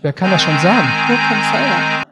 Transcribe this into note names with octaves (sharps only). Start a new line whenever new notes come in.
D#3 G#3 C4 G#5 A#5 G6